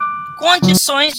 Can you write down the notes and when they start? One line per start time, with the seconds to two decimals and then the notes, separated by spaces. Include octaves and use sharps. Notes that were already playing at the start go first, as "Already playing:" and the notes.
Already playing: D6 F#6
0.62 F#3